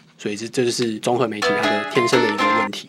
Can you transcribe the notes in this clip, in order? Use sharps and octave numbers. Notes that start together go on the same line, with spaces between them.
B3 E4 F6
D4 G#4 E5
F4
D4 A4 A#4
C4 D4 F4 A#4